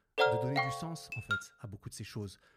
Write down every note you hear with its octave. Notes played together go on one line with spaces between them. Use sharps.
A4 C5 D5 F#5 A#5 F6
F5 G5 C#6
E7
F6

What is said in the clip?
de donner du sens en fait à beaucoup de ces choses